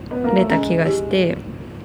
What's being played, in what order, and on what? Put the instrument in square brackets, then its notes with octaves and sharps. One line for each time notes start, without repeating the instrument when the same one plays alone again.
[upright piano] B3
A#3
A3
[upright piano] G#3 [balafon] C#4
[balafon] E4 G4